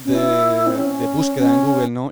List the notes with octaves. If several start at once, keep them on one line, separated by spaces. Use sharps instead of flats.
C#4
E4
C4
C#4
C#4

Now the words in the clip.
de, búsqueda en Google, ¿no?